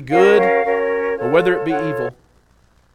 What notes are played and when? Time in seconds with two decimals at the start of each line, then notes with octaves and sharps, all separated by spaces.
0.11 C#4 F#4 A#4 C#5 F5
0.38 F5
0.64 C#4 F#4 A#4 C#5
1.15 F4 A4 C#5
1.68 F4 A4 C#5 F#5